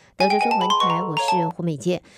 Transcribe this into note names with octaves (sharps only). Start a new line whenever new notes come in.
G#4 G#5
G5
B4 D#5 F#5 G#5
A5
G#4 B5
C6
B4 D#5 F#5 C#6
A#5
A4
C#5 F5 A#5
A5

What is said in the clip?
德州中文台，我是胡美杰。